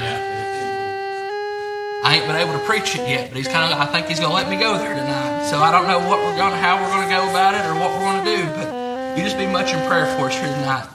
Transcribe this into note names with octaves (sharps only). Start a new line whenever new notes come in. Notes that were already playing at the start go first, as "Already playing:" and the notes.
Already playing: G4
G#4
G4
B3
C4
D4
D#4
D#4
D4
C4
D4
G4
F4
G4
G#4
G4
G4
G4
F4
D#4
B3
C4
C4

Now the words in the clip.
Yeah. I ain't been able to preach it yet, but he's kind of. I think he's going to let me go there tonight. So I don't know what we're going, to, how we're going to go about it, or what we're going to do. But you just be much in prayer for us here tonight.